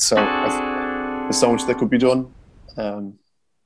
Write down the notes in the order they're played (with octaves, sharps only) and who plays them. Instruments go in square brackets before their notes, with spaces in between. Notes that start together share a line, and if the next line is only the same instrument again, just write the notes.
[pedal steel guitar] C4 D4 F#4 G#4 A4